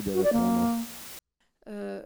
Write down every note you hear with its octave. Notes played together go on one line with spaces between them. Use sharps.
F#4
D5
A#3